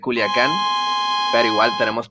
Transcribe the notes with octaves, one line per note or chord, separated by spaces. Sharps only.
G#5 C6